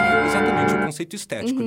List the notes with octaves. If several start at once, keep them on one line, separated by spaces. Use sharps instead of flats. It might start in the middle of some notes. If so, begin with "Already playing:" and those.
Already playing: D2 F5
D3
G3
D2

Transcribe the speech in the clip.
né? Exatamente, o conceito estético, Uhum.